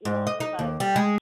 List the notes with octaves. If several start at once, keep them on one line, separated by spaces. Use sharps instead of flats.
G#2
D#5
D#4
D#2
G3
G#3